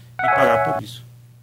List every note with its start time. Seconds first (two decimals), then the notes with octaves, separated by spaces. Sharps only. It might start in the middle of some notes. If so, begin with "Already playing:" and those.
0.19 F#5
0.24 E5
0.28 G#5
0.33 C#5